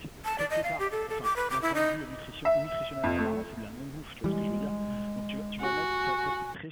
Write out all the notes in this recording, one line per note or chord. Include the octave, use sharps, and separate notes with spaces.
A5
D5
D#5
F5
G4
A4
A4
D6
B4
D6
E4
D#4
E5
F2
A3
E3 G3 G#3
F#4 G#5